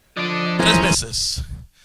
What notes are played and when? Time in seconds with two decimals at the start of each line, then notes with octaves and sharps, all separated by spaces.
0.17 D3 F3 D4 D5 D#5
0.59 E3 C4 C#4 G#4 A#4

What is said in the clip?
tres veces.